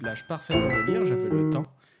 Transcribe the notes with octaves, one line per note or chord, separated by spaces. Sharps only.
G6
A1 A2 C5 C#7 F7
E6 B6
F#3
D#3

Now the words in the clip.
l'âge parfait pour le lire, j'avais le temps,